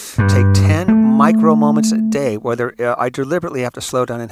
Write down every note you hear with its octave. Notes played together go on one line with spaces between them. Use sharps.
G2
A3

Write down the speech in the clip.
take 10 micro moments a day, whether uh, I deliberately have to slow down and